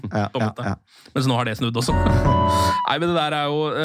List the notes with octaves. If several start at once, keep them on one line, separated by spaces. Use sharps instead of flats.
F1 F#3 A3 B3 D4 A#5
F2 G#2 B5